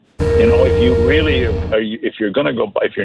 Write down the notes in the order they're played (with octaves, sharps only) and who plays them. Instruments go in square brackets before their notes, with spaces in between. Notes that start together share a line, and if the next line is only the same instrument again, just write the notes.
[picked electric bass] D1 F2 D3 [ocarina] A#4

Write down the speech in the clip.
You know, if you really are, are you, if you're going to go, if you're